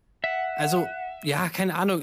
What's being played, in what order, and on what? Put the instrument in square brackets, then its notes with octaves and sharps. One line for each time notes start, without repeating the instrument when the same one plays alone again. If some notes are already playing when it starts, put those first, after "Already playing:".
[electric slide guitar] E5 [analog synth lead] F#5